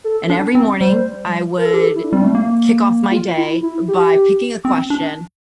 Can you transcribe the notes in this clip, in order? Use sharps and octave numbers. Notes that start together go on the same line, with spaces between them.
A4
D4
C4
G3 C5
A#4
A4
G4
A4
E4
D4
G3 C4
A3 D4
A#3
F4
E4
E4
G4
C4
D4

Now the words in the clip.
And every morning I would kick off my day by picking a question